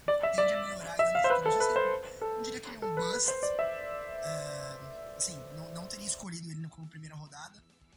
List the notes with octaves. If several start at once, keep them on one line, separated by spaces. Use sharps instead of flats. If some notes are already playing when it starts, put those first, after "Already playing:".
D5
E5
D5
E5
F5
C5
B4
A4
B4
C5
A4
A4
B4
B4
C5
D5
E5